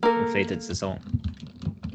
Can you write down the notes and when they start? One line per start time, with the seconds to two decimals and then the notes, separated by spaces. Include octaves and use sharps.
0.03 A#3 A4 A#4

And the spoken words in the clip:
inflated säsong.